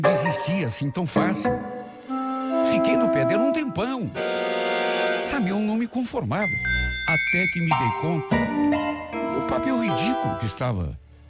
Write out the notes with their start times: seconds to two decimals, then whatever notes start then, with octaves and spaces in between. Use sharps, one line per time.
0.04 G4 G#4 C5 D5
0.26 A#5
1.16 G#2
1.45 B3
2.08 C4
2.51 E4
4.15 F3 F#3 G#3 A#3 B3 G4
6.42 C7
6.65 G6
7.08 C#7
7.27 D7
7.71 G5 A#5 C6 D6 E6
7.89 G4
8.31 G#3 A#3 B4 D5 A#5
8.47 D4
8.72 D#5 F5 A5 B5 C6
9.13 A#3 E4
9.88 G4 B4 G5